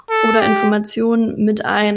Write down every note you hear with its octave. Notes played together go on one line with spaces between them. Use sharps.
A4
G4